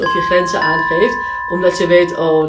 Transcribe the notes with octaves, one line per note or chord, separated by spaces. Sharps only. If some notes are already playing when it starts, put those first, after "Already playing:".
C6 G#6
B5 A6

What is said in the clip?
of je grenzen aangeeft, omdat je weet, oh